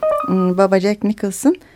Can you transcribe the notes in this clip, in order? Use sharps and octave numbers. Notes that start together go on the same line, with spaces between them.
D#5
D5
D#6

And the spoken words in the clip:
ıı, baba Jack Nicholson